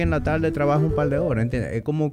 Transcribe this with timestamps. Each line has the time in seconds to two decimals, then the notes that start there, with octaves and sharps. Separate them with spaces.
0.03 F2 B3
0.14 B3
0.25 G2 C4
0.36 E4
0.46 E4
0.60 E4
0.75 G4
0.89 G2 A4
1.00 B4
1.03 A2
1.11 C5
1.17 B2
1.21 D5
1.32 C3
1.53 B2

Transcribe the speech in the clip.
en la tarde trabajo un par de horas, ¿entiendes? Es como